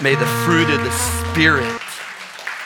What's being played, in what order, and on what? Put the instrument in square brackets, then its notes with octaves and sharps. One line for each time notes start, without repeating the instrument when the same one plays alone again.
[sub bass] D3 [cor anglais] A#3
[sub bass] A#2
A2
G2
[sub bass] F2 [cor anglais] A#3
[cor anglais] B3
[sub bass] E2 [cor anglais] A#3
[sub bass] F2
F#2